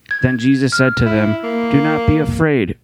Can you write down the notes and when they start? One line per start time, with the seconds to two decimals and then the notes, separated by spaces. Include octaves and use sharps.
0.11 G#6
0.72 F6
1.06 E4
1.44 A#3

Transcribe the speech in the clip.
Then Jesus said to them, do not be afraid.